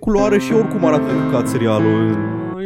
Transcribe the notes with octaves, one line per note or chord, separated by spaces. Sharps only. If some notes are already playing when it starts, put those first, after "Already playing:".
C3 C4
D#3
C3 C4
A3
D#3 C4
A2
E3
A2